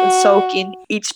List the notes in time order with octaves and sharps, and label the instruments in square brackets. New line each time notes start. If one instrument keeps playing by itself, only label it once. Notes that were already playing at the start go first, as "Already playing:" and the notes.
Already playing: [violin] F#4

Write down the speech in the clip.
and soak in each